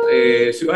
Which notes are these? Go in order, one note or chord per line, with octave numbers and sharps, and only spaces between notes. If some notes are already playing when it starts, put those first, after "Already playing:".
Already playing: A#4